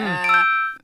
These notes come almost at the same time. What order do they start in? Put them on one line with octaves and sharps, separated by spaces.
D7 E6 G6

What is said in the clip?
Eh,